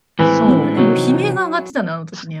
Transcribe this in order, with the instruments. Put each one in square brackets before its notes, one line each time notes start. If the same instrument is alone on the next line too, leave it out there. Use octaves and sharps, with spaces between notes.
[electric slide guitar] A2 G#3 C4 E4 [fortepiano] E3
[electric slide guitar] C3 E3 C4 D#4 [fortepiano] F#3